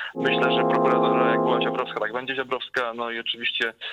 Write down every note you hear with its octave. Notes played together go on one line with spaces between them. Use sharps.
E3 A#3 C4 F4 G#4